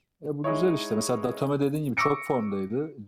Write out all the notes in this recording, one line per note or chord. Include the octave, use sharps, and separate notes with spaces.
G#3 D#4 E4 C#5
C#6 D6 E6 A#6 C#7 D7